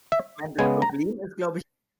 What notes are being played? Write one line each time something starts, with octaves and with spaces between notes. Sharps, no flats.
E5
C#3 G#3 B3 G#5
A#5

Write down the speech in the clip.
Ich meine, das Problem ist, glaube ich,